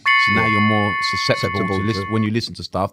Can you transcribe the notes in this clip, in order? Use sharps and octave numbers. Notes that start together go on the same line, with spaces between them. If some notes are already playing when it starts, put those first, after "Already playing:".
C#6 A6 C7 C#7 F#7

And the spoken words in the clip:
So now you're more susceptible, Susceptible to, to- listen, when you listen to stuff.